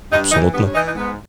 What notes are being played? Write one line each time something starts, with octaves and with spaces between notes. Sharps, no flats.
G2 D#4
E3 D#4
G2 B3
C#4
E3 D#4
D#4
G#2 B3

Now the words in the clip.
apsolutno.